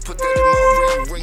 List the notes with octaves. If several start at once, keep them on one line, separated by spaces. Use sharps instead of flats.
C5